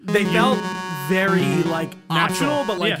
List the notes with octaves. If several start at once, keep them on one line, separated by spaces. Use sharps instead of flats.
G#3
F#3
G#3
F#3
F#3
F#3
F3
C#3
D#3
F#3
F#3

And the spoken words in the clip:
They You- felt very like Natural. optional, but like Yeah.